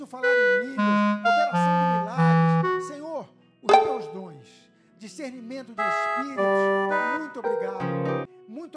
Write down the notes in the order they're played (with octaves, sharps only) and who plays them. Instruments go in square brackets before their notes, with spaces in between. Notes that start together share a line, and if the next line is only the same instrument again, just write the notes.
[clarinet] B4
G#3
F5
F3
E3
F#4
[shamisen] G#4 A4 G5
[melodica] G#4 E5
[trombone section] G3 [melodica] D5
[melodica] D#4 B4
[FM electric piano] A#4 B4 G5
[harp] C#3 F3
D#4 G4